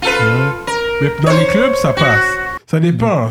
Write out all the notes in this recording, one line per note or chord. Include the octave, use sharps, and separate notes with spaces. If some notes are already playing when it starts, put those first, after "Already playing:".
F4 A4 B4
A#4
C5 C#5
F#4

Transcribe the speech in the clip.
ouais. Mais dans les clubs, ça passe. Ça dépend.